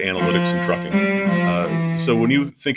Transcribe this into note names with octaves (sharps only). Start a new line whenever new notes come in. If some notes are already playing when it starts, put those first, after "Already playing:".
F3
G3
F3
E3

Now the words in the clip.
analytics and trucking. Uh, so when you think